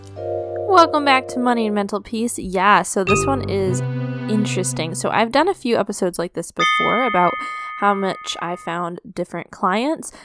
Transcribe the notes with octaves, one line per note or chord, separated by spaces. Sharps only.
F4 A#4 C5 C#5 D#5 F5
G1 G4 D#6 D#7
C3 B3
D#6 A6 C7 C#7 G7